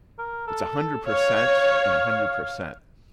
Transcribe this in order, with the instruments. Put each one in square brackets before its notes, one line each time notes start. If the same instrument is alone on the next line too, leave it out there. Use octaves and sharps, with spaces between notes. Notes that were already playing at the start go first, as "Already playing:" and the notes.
[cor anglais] A#4
A4
[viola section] C#5 [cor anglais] F5